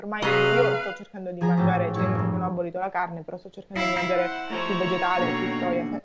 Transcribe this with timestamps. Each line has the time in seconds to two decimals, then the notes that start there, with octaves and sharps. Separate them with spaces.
0.22 C3 F#3 G#4 B4 D#5 F5
1.41 F3 G#4 G#5 A#5 B6
1.57 A1 G#2 F#4 G5 A6
1.94 F#2 A2 E4 C#6
2.15 F1 G2
3.75 E4 F5
4.14 E4 C5 F#5
4.50 A2 F3 C5 C#5 A#5
5.18 D#2 B2 D3 F#4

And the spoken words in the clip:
ormai io sto cercando di mangiare, cioè io non ho abolito la carne, però sto cercando di mangiare più vegetale, più soia, se-